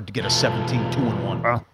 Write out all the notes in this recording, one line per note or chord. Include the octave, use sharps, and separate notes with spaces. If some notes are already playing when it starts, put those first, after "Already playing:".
E2 B2 F4 A4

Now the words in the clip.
get a 17, 2 and 1, Well-